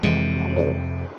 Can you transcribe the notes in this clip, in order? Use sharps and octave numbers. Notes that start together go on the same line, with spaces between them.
F2 C3 E3 G#3